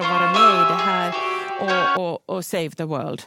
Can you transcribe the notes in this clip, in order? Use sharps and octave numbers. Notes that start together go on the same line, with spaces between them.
C#4 E4 F4 C5
G4 E5 G#5 E6
G#4
F#4 G4 D5
C#4 C#5 F#5 G6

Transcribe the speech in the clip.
och vara med i det här och, och, och save the world.